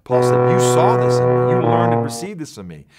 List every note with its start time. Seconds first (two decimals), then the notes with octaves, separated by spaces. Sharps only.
0.11 B2
1.63 A#2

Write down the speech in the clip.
Paul said, You saw this in me. You learned and received this in me.